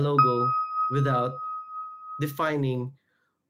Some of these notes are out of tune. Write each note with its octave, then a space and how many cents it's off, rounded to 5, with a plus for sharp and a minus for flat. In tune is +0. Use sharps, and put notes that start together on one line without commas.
D#6 +25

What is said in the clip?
logo without defining